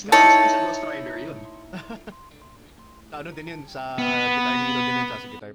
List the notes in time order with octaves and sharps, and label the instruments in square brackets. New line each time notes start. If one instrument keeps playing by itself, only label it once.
[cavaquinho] D#4 E4 C#5 A5
[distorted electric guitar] B3